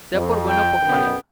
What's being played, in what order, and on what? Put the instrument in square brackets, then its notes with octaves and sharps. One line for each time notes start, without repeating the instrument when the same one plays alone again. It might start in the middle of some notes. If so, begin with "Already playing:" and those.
[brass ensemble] F2
[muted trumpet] G5
[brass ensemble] B1 F#2 B3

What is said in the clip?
Sea por bueno o por mala.